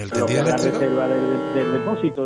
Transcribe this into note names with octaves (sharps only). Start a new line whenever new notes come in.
D3 D#3 G3 C#4 D4 A#4
A#2 E3 A4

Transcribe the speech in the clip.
el tendido la eléctrico. reserva del, del depósito